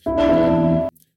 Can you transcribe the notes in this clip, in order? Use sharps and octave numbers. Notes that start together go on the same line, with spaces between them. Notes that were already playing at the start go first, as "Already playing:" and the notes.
E4
D4
E4